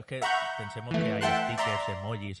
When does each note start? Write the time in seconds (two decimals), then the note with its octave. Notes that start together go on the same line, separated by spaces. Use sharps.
0.22 E5 F#5 A#5 B5 C#6 G6
0.91 E3 A3
1.21 E5 F#5 G5 A5 C6 F#6
1.58 D5 E5 A#5 C6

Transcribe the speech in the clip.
es que pensemos que hay stickers emojis